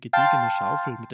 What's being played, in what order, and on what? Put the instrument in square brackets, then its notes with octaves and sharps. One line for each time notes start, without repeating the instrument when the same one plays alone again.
[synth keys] F5 G5 A5 C6 A6